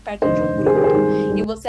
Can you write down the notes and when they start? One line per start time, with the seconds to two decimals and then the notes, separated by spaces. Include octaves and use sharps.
0.22 F1 D#2 D3 C5 D#5
0.57 F1 D#2 D3
0.66 G#4 C5
0.75 G4 A#4
0.84 G#4 C5
0.93 G#1 G#2 D#3 G3
1.28 D#3 G3